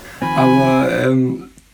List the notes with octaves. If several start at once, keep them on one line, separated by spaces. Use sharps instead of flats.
D#3 F3 C4 G#5 B5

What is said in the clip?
Aber ähm,